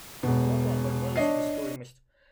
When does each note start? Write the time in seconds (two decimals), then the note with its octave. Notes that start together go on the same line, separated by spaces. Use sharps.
0.23 E1 B2
1.16 D4 C#5 D#5 C7